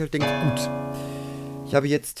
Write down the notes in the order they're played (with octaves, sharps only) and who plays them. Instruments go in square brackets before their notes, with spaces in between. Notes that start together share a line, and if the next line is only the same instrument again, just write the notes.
[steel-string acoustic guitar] E2 C#3 D5 G#5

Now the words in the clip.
halt denkt, gut. Ich habe jetzt